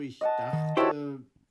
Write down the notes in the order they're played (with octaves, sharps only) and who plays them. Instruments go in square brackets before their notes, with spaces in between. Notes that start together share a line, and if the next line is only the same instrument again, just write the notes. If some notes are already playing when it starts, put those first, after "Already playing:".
[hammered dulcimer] D#5 F#5 A5
[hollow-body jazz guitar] D#3
[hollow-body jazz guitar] E4 G4 C5 [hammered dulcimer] F#4 A4 C#5